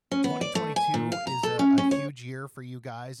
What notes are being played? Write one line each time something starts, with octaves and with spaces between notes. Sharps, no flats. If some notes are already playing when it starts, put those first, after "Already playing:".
C#4
B3
D5
A3
G#5
A#2
F5
A#5
A4
C#4
C#4
C#5